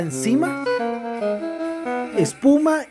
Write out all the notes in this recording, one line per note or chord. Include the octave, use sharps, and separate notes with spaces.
C3
C#4
B4
A#3
A#3
G#3
E4
E4
B3
A3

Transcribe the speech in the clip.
encima espuma